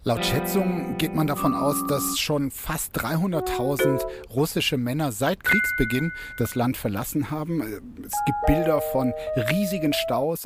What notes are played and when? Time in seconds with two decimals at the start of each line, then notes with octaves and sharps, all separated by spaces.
0.17 F3 G3 B3
1.34 C#4 D6 D#6
3.34 F#4
3.79 E4 F#4 A4 C5
5.47 F#6 C7
8.13 G#5 F6
8.43 A#4 D#5 G5
9.27 D#5
9.92 E5